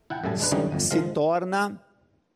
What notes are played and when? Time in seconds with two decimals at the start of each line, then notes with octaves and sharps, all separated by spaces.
0.10 E4 F#5 G5 A5
0.24 F#2 A2 G3 E5 G#5 A5
0.40 G#3 D4 B4
0.52 F#2 D3 E3 G3 C#4 D#4
0.72 G1 F2
0.91 D#3 F3 G#3 F5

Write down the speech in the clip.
se torna